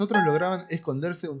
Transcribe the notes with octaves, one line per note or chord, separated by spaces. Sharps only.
G#5